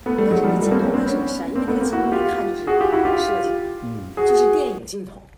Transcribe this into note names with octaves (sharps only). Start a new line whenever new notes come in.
A3 B3
G3 A3
F#3 G#3
F3 G3
G3 A3
A#3 C4
B3 C#4
C4 D4
B3 C#4
A#3 C4
A3 B3
A#3 C4
E4 F#4
F4 G4
F#4 G#4
F4 G4
E4 F#4
F4 G4
F#4 G#4